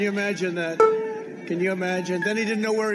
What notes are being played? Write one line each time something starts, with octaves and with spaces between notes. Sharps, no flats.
C#7
A4
G#6